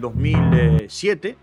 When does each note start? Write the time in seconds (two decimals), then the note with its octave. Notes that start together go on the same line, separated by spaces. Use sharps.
0.15 E1
0.33 E1
0.52 D#2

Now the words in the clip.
2007,